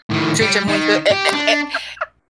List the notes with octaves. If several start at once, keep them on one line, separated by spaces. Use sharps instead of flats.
A2 D#3
G3
D#3
G4
D4